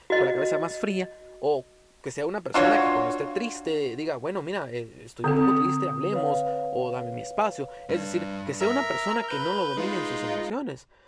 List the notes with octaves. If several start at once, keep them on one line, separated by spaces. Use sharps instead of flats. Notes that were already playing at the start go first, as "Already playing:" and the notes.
F#4 D#5
D4 F4 F#4 C#5
D3 C4 A4 D#6
B4 C#5 F5
G2
A#4 E5 A#5
B4 G6
G#3 D#4 F4